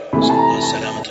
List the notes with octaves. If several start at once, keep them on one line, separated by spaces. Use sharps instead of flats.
C3 E3 A3 B5
G#5
A5
A#5
A5